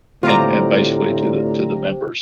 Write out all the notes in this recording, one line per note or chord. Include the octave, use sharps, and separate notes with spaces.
D2 A2 C3 F4 D5 A#5